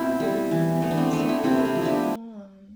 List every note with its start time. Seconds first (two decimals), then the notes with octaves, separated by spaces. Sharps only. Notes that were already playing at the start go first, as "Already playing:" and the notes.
Already playing: B2 A3 C4 E4
0.20 G3
0.51 E3
0.82 A3 B3
0.91 D4
0.98 C4
1.13 A3 B3 D4
1.29 C4 E4
1.44 C3 C4 E4
1.65 C4
1.75 F3
1.82 B3 D4 E4